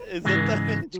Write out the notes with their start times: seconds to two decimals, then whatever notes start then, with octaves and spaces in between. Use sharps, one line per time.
0.25 G#2 C#3 E3 G#3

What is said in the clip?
Exatamente.